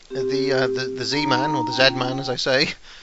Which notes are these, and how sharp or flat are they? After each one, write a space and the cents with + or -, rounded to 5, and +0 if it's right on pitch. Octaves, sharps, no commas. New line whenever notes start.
C4 +0 G4 +0
D#4 -20 A#5 +0
C#4 +0 F4 +0 G5 -20